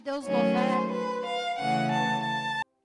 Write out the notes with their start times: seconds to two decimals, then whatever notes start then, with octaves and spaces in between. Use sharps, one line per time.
0.23 D#3 F#3 A3 C#4 C#5
0.56 C5
0.91 B4
1.25 F5
1.58 C#3 E3 A3 C#4 F#5
1.92 A5
2.26 A5